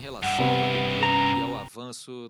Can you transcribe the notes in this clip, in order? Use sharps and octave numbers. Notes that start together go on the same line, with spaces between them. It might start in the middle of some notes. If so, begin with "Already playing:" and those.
G2 E4 F#5
C3 B3
C#4 A#5